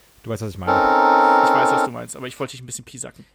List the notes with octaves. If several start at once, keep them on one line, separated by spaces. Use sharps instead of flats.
C4 C#4 D#4 A4 A#4